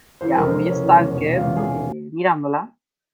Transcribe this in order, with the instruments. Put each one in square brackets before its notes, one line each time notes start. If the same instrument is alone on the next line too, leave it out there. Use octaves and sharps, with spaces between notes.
[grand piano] E3 C5
F1 A#4
C5
F1
C#3 C#4
E3
E2
E1 C#4
C3
F4
E2
E2 G#4